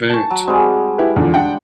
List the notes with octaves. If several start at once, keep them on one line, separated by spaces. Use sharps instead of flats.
A5 C#6
F#3
G3 G#3 C4
E4 G4 B4
E2 D3 F3
D4 F#5 G5